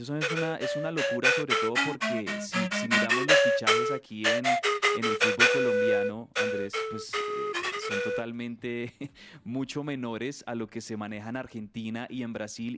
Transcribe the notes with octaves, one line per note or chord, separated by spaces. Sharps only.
B4
A4
B4
D5
C#5
B4
A4
C#4
A3
G#3
F#3
G#3
G#3
F#4
C#5
A4
D5
F5
G#4
G#4
A4
B4
B4
B4
A4
G#4
F4
F#4
G#4
A4
B4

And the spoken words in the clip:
Eso es una, es una locura, sobre todo porque si, si miramos los fichajes aquí en, en, el fútbol colombiano, Andrés, pues eh, son totalmente mucho menores a lo que se maneja en Argentina y en Brasil.